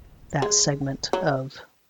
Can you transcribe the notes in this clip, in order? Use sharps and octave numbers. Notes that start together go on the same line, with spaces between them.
G#3
F#3